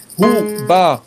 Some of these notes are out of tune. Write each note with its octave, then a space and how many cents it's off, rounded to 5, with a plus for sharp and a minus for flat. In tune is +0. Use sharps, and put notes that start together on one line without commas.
G#3 +25 C6 +0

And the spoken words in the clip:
הוא